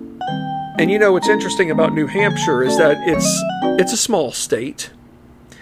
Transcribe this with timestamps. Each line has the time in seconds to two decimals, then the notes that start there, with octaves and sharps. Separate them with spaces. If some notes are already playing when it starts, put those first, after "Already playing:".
Already playing: A#3 C#4 E4 A4
0.21 F#5
0.27 D#3 G3 C4 G5
0.75 G#3 B3 D4 G4
1.23 G#3 C#4 E4 A4 A#5
1.71 D#3 G#3 B3 D4
2.19 D3 F3 A#3 A5
2.30 G#5
2.42 A5
2.66 A3 C#4 F#4 A4 D5 A5
2.78 G#5
2.90 G#5
3.14 D#3 F#3 A3 C4 C#5
3.25 D#5
3.37 E5
3.49 F#5
3.62 C4 D#4 F#4 B4 D5 G5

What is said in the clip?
And you know what's interesting about New Hampshire is that it's it's a small state,